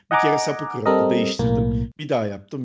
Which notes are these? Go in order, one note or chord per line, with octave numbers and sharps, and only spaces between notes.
D#5 F#5 G#5 A#5 D6
G3 C4 A4 A#4 D#5
B1 A2 A#3